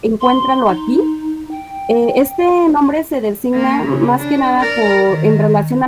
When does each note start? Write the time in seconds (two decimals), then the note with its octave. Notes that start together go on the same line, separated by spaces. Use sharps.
0.21 C6
0.68 D#4
1.51 G5
3.53 A#3
3.86 C#3
4.20 D4
4.60 A#4 D5
5.06 D#3